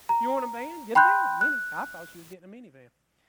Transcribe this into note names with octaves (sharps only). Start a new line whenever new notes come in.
A#5
G5 B5 C6 F#6 G6
F#6